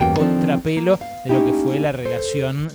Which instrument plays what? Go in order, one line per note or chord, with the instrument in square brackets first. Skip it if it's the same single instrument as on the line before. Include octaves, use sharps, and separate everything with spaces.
[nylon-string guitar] E2 G2 A#3 C#4 F#4 G5
D#3 F3 C4 D4 D#4 A4
A#3
F5
A3 A#3 C#4 D#4 E4 G4
A4 C5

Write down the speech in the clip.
a contrapelo de lo que fue la relación